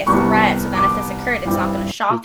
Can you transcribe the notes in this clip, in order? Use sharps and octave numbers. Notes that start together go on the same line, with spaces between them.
C2 C3 E3 G3 B3 C#6
D6
G2 E3 G3 C4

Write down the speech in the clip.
a threat. So then, if this occurred, it's not going to shock